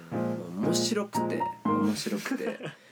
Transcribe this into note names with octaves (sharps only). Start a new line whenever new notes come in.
A#2 F3 G#3
A#2 F3 G#3
A#2 F3 G#3 A#5
A#5
G#2 D#3 A#3 C6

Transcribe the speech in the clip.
もう面白くて面白くて。